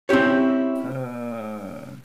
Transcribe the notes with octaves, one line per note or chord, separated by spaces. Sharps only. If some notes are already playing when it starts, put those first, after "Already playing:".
C4 C#4 E4 G4 C#5